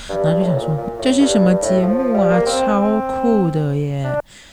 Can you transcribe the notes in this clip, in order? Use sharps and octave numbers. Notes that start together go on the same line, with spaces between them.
G2
G2
A2
A#2
A#2
A2
G2
G2
A2
F3
F3
G3
A#3
C4
C4
D4